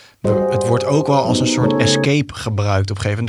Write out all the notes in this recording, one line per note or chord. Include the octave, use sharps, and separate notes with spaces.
G3 F#4 G#4 C5 D#5
F#3 B3 D#4
C#3 A3 G#4 A4 C#5